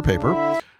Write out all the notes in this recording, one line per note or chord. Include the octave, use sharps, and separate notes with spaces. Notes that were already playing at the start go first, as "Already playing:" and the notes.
Already playing: D4
C#3
D3 E4 E5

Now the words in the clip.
paper